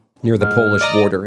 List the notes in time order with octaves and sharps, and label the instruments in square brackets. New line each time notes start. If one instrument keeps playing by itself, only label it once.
[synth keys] G#2 [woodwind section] F6
[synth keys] D5 D#5 A#5